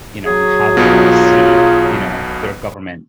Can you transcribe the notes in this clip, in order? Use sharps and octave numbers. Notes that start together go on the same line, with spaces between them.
F#3 F#4 G#4
B1 B2 F4